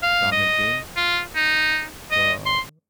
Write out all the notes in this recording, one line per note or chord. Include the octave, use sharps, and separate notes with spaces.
F5
D#5
F4
D#4
D#5
C6